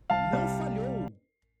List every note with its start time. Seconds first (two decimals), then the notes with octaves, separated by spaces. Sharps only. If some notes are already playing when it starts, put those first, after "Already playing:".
0.10 C2 F5 A5
0.33 C3 G3